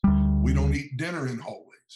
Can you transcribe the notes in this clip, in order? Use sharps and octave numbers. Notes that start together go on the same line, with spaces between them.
D2 G3